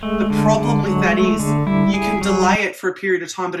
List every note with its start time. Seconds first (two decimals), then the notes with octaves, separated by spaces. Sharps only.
0.03 G#3 A3
0.30 D3
0.58 D3
0.85 F#3
1.12 A3
1.39 D3
1.67 G3 E4
1.94 G#4
2.21 F#3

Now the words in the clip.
The problem with that is you can delay it for a period of time, but